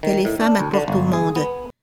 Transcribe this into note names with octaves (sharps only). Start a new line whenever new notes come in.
D#3
A2
D4
D2
D3
G1
G#4
B3